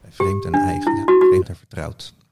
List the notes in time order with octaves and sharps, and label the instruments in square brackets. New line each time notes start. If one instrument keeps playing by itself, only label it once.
[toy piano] G4
D4
E4
F#4
F#4